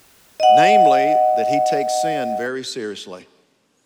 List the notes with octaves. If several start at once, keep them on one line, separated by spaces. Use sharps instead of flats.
D#5 F#5